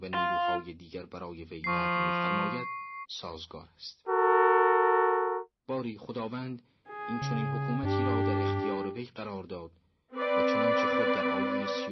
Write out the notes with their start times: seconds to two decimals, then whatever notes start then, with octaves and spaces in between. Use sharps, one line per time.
0.14 F4
1.64 F3 C#6 C7
4.08 F#4 A4 A#4
6.88 G#4
7.22 C#3
7.83 G2 D4 G4
10.15 C4 B4 D5